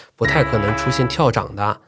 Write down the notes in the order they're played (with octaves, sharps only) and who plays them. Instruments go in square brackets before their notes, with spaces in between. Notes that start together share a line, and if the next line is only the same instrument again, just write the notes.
[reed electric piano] C#2 [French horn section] C#3 [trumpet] E4 [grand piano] A#6 B6